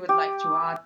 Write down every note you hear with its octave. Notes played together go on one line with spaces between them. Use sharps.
G4